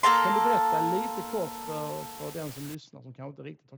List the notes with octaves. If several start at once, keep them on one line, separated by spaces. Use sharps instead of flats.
A#3 A4 A#5 C6